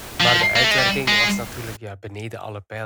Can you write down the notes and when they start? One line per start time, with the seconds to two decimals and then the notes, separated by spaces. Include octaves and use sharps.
0.20 F3
0.56 A#3
0.64 A3
0.71 G#3
0.78 G3
1.08 G#3